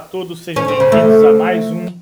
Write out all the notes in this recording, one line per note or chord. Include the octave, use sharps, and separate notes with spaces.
C#4
C4
C#3
A3